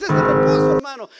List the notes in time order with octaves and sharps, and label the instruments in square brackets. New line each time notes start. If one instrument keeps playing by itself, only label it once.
[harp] G#1